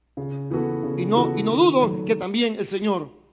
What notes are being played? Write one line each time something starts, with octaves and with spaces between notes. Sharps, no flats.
C#3
E3 B3 F#4 A4
C#3
E3 B3 F#4 A4
D#3
F#3 A3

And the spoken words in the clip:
Y no, y no dudo que también el Señor